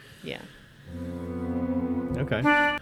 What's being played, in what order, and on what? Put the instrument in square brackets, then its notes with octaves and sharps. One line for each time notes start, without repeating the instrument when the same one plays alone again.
[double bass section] F2 B3
[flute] D4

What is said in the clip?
yeah. Okay.